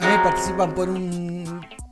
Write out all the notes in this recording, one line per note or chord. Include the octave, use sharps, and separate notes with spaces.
F2 F3 F#3 G#3 C4 A#5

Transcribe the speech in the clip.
¿eh? Participan por un